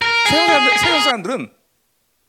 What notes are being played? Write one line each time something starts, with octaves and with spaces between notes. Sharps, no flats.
A#4
G#4
G#4
G#4
A#4
G#4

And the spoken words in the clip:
세상 사람 세상 사람들은